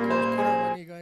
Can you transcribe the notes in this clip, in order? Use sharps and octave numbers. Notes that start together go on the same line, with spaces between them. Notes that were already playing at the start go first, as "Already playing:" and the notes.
Already playing: A#2 G3 A#3
C5
G#4